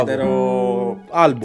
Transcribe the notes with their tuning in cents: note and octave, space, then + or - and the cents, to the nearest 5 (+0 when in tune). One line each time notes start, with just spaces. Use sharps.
G3 -15